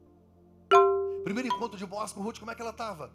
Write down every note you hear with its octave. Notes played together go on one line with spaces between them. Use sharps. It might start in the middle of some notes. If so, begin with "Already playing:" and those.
G4 F5 C6
B5